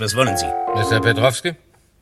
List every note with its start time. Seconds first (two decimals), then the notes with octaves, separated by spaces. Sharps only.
0.08 G#6
0.27 F4 A4 C#5 F5 G5
0.45 F#5
0.67 F4 A4 A#4 C#5 F5 C6
0.85 C#4 G#4